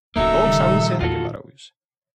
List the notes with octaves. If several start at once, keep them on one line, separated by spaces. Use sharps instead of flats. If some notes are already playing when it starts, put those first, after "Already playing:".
D1 C#3 A#3 D#4 F#4 A4 E5
A#2 D#3 G3
E2 F4 F#4 A4